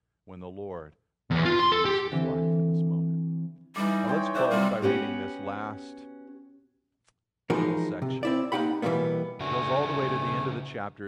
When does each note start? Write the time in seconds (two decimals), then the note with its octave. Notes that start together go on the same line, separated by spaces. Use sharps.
1.31 E2
1.45 F4
1.59 C6
1.72 A4
1.85 G4
2.11 D3 E3 C4
3.76 E3 G3 D#4 D6
4.08 C#5 G5 C6
4.35 C5 D5 E5 F#5
4.51 C3 G3 F4
4.82 B3 C#4 F#4 G4
7.50 E3 F3 G#3 D#4 F#4 A#4
8.02 C3
8.23 C4 E4 D5
8.52 A#3 D#4 G4 F#5 B5
8.82 B2 E3 G3 G#3 A#3 B3
9.40 C#3 A3 D4 F#4 G#5